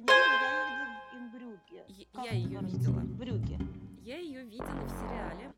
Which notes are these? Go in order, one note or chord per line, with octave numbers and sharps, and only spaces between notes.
C5 G#5
A#2
C#4
F#3
B2
D#2
D4
C2
A2
D2
D4
F#1